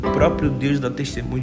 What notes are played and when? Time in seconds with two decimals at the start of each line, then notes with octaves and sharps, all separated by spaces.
0.03 G2 G3 C4 E4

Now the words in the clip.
próprio Deus dá testemunho